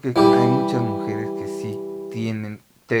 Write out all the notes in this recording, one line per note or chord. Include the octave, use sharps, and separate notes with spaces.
E3 G3 G4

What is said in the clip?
que hay muchas mujeres que sí tienen, te